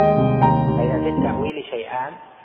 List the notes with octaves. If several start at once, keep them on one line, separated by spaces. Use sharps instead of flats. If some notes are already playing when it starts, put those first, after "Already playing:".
Already playing: D#2 G#3 D#5 G5
C2
D#2 G5 A#5
D#2
D#3
G1